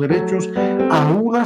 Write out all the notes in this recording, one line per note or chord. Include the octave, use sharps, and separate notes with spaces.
F#3 A3
G3 B3
A3 C4
E4